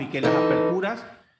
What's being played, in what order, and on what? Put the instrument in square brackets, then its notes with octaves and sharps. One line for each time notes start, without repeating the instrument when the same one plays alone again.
[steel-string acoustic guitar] E3 D#4 A4